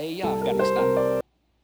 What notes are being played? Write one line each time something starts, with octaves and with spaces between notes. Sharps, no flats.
C2 A4
A#4
G3
C5
C3 A#4
D5